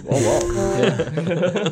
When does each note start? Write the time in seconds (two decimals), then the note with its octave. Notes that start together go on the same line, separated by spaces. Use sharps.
0.18 F4
0.56 G3